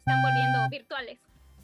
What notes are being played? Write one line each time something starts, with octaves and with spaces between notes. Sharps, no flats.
C3 G5